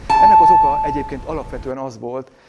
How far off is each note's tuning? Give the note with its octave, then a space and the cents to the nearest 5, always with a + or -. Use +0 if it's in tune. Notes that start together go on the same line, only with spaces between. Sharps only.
A5 -10